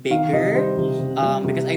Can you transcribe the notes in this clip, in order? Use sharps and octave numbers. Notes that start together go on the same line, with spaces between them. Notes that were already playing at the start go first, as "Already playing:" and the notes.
D#3 F5
C3 D#5
G3 C5
C3
C3
G3
C3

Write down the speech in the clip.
bigger, um, because I